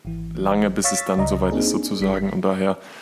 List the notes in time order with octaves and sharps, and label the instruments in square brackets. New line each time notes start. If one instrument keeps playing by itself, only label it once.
[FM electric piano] G#1 E3
C#5 F5 C#6 E6 A6 B6
C#2 D5 D#5 A#5
A#3 C4 D4 D#4 G#4
G#1 G3 B6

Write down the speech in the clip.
lange, bis es dann soweit ist sozusagen. Und daher